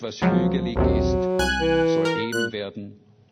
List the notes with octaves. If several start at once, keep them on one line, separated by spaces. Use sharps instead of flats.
C#2 F3 F#3
A#1 D#2 C3 F#3
C2 G#5 F#6
E3
A#4
A#2 F#6